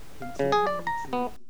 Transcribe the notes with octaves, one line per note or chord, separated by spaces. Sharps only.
F5
C#3
G#4
D5
A#5
B3